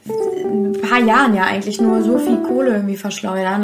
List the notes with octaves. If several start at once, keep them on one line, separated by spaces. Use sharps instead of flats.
A4
G4
F#4
G4
G4
F#4
E4
D4
F#4
E4
F#4